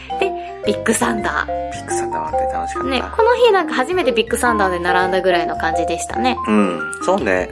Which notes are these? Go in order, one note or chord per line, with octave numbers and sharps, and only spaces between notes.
G5
F4 F5
C5 D#5
F4 F5
C5 F5
F4 G5
A#5
C5 G5
G5
F4 D#6
C5
D#4
A#4
D#4 C6
A#4 G5
F4 F5
G5
C5 F5
F4 G5
C6
C5 D#6
F6
D#4 D#6